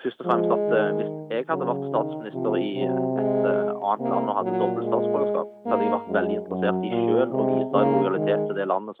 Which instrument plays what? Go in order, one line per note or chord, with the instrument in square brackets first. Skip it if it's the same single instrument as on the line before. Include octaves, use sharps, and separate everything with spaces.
[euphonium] F3 [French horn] G#3
[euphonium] D#3
[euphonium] C#3 [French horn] F#3
[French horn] D#3
[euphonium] C3 [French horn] F3
[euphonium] C3 [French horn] F#3
[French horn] G#3
[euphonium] C3 [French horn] A#3
[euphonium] A#2 [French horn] F#3
[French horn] G#3
[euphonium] G#2 [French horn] A#3
[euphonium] F#2 [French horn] G#3
[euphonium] F#2 [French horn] F#3
[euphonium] A#2
[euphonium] C3 [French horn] G#3
[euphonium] C#3 [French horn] A#3
[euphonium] D#3 [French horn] G#3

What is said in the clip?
først og fremst at eh, Hvis jeg hadde vært statsminister i et eh, annet land og hadde dobbelt statsborgerskap, så hadde jeg vært veldig interessert i selv å vise lojalitet til det landet